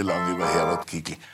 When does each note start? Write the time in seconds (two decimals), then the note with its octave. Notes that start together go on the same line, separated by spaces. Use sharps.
0.07 A4 E5 C6 E6
0.40 G3 G#3 A#3 D6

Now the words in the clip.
lang über Herbert Kickl.